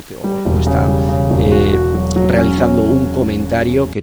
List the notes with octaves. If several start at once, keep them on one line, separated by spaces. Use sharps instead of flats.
G3
E1
C#3
G3
C#3
E1
F#4
F#4
F#3
F#3
C#4
C#4